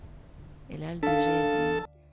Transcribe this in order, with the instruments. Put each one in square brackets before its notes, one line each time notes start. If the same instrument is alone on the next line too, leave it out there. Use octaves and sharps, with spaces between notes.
[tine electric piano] D4 F5 [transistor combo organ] A4